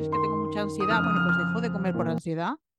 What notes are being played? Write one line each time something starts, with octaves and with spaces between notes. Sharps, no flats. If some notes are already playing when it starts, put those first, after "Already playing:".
Already playing: F#2 D#3
C6
D#6
F2 C#3 F3 F6
D#6
F6
F6
A#2 F3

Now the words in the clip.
es que tengo mucha ansiedad. Bueno, pues dejó de comer por ansiedad,